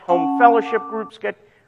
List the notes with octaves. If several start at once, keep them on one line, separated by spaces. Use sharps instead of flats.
C#4 F#5 A5
D6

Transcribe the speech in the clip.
Home fellowship groups get,